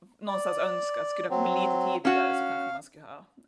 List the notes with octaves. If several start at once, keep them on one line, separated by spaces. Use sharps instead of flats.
D5
F#3 C4
C#4 F#4 F5